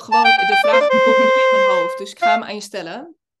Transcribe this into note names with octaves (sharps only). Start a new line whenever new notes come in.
A5
G5
G5
G5
D5
C5
D5
C5
F5